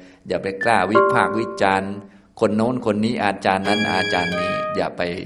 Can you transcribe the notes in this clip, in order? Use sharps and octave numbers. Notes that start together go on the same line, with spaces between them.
A6
G4 D5 C6 C#6 F6
G#2 G#3 G5 G#6 D7
D#5 G5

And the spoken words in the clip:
อย่าไปกล้าวิพากวิจารณ์คนโน้นคนนี้อาจารย์นั้นอาจารย์นี้ อย่าไป